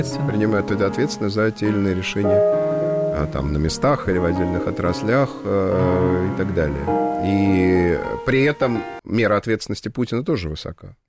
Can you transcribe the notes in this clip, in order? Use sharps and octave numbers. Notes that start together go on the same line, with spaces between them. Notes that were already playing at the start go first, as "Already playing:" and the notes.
Already playing: C3 C4 D#4 G#4 C#5
C#3
G3
G#3
A#3
G#3
G3
F3 G#4 D#5 G5
D#3
D#3
F3
G3
A#3
C4
D#4
C#4
C#4
D#4
C4 D#4 G4 A#4
C#3
C3
C#3
C3
C#3
G3
F3
F3
G#3
G3 D#4 A#4 F5 G#5
A#3
G#4
G#4
A#4
G4
F4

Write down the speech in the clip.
принимают ответственность за те или иные решения э, там на местах или в отдельных отраслях э, и так далее. И при этом мера ответственности Путина тоже высока.